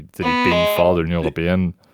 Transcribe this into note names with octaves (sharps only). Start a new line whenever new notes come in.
B3
G#3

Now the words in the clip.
les pays forts de l'Union européenne